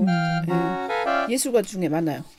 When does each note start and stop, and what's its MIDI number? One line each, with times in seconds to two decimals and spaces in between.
0.07 0.38 77
0.07 0.38 79
0.07 0.38 89
0.49 0.86 61
0.49 0.86 66
0.49 0.86 82
0.89 1.03 69
0.89 1.03 71
0.89 1.03 77
0.89 1.03 80
0.89 1.03 82
1.06 1.24 61
1.06 1.24 65
1.06 1.24 74
1.06 1.24 76
1.06 1.24 77
1.06 1.24 79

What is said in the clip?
음. 예. 예술가 중에 많아요.